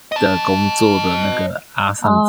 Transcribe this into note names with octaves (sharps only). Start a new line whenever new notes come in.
D#5 A5